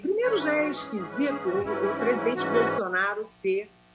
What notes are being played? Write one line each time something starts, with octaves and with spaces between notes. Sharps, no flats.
G#2 E3 C#4 C#5
B4
F#4
G#4
G#2 E3 C#4 G#4
B4
G#4
F#4
G#2 E3 C#4 E4
E4
F#4
E4
G#2 E3 C#4 F#4
F#4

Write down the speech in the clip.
primeiro, já é esquisito o, o presidente Bolsonaro ser